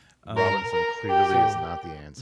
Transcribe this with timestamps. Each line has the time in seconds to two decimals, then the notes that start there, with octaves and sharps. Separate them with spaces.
0.37 A#4
0.73 A#4
1.09 G4